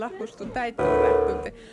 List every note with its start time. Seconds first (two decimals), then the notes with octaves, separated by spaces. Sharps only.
0.79 D2 A2 A#4 B4